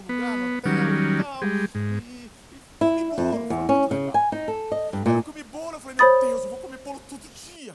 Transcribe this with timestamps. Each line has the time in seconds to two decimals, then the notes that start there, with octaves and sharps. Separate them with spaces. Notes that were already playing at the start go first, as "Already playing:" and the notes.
0.09 B3
0.66 D#3 F#3 G3 C#4
1.42 G3 G#3
1.75 G#2
2.81 E4
3.18 F2
3.32 A#3
3.50 E2
3.69 C#4
3.91 C#3
4.14 G#5
4.32 D#4
4.48 A4
4.72 D#5
4.93 G2
5.06 A#2
5.99 C5 C#5 B5 D#6 A6